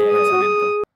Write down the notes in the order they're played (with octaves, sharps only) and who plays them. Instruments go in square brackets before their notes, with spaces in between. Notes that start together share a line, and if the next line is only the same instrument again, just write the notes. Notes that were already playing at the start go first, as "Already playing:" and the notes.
Already playing: [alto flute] G#4
[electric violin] D#6
[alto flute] F#4
G#4